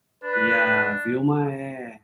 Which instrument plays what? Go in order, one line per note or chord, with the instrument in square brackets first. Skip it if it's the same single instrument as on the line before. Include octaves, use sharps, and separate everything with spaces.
[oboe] D4 [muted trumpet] B4